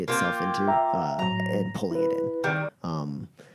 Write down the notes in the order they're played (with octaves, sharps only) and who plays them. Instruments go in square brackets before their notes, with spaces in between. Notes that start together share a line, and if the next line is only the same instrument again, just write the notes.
[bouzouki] A#3 F4 G4
[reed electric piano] E5 G5 A#5
[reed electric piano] A2 F#3 [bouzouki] A#5
[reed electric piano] E4 B4
[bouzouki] D#3 G3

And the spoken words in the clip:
itself into, uh, and pulling it in. Um,